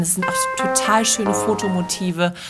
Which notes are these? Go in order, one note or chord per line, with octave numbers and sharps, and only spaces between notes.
C5
C4
D5
G#2
A#5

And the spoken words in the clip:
Das sind auch total schöne Fotomotive